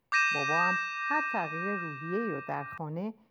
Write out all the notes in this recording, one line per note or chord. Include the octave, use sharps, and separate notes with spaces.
D6 G6 A#6 D#7 E7